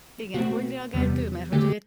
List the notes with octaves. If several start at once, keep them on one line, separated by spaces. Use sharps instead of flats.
B2 A3 C4 F#4
E2 C3 G3 B3
D3 F#3 A3 G4